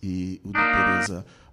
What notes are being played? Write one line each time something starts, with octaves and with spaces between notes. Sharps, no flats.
A#3 D4 D#4